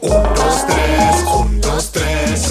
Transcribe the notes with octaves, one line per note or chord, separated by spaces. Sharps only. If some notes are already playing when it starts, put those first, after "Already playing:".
D#5
D3
C4
C#4
A#4
D#4
G#5
F4
G#5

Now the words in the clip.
Ундо стресс, ундо стресс.